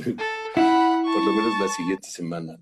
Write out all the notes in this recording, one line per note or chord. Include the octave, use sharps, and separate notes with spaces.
A4
E4 F#5 B5
A5 C#6